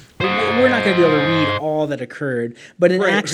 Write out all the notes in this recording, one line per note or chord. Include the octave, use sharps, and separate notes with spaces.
C5 D#5